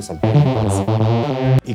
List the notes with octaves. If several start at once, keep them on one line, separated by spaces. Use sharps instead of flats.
A2
D3
C3
A2
G2
A2
A2
A#2
D3
C3